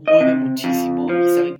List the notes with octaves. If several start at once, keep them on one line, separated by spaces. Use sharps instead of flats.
D#5
C3
F2
F3